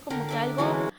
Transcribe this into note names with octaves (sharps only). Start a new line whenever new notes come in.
D3 A#4 G5
D4 E5 D6
E3 F#3 G#3 C#4